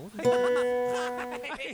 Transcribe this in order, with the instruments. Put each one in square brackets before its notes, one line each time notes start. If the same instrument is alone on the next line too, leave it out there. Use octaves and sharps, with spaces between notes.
[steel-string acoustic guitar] B3